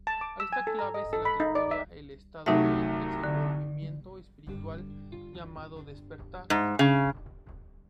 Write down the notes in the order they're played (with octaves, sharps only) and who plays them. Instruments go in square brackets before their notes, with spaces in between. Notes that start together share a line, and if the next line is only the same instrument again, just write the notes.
[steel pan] A5
D6
E6
G#5
A4
A#5
D#5
A4
B5
D#4
D5
E5
[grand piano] C2 F#3 A3 [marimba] D#4 E5
[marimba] D3
[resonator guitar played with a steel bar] G#2
C#3